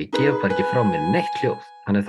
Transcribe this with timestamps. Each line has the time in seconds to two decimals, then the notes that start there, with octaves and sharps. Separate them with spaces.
0.12 D#4 G#4 B4
0.50 B4 G#5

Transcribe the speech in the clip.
ég gef bara ekki frá mér neitt hljóð þannig